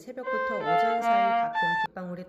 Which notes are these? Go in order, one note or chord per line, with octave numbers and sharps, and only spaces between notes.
C5
A4 F5
A#3
A5